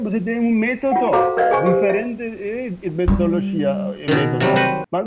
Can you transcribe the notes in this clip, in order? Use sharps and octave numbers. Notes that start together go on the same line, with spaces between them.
F4 F#5
F#4 A4 C5 F5 A#5 D6
A#4 B4 D5 D#5 F5
G#4 C5 G#5 C#6
G4 C5
E5
G3
B2 D#3
C3 F#3 G3
F#4 B4 C5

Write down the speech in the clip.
você tem um método. Diferente de metodologia e método. Mas,